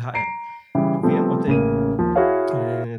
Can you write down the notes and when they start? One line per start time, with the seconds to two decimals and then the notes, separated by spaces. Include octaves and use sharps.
0.14 A#5 C7 D7
0.75 C#3 E3 G3
1.03 F3 G3 A3 B3 C4
1.47 A1 C#3 A#3 D#7
1.99 D#2 F3
2.15 E4 F#4 G#4 C#5 F5